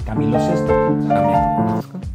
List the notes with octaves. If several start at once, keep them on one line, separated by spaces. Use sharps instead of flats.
D3 A3
D#5 G5
A4 C5
A4 C5
D3 A3
D5 F5
A#5
F5 A5
A2 F3 A3